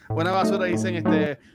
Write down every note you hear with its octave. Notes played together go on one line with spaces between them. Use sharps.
A2
F#3 A3 D#4
A2
F#3 A3 D#4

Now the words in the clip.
una basura, dicen este,